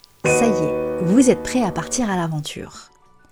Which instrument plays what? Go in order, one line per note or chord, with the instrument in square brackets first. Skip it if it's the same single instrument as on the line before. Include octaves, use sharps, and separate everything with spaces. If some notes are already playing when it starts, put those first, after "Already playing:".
[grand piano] D#2 F#4 B4 D#5 D#7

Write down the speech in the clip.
Ça y est, vous êtes prêt à partir à l'aventure.